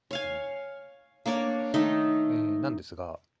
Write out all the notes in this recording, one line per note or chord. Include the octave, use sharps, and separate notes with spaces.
C#5 F5 G#5
A#3 D4 C#5 D5
D#3 A3 D#4